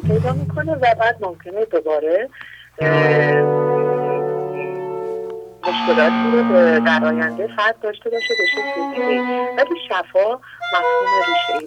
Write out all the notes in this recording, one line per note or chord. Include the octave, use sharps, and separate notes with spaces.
G2 D3 E3 G3
D3 F#3 B3 F4 A4
A#2 A5
B6
C#4
B3
F5
B4
B5
F5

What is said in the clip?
پیدا می‌کنه و بعد ممکنه دوباره مشکلاتی رو در آینده فرد داشته باشه به شکل دیگه ولی شفا مفهوم ریشه ای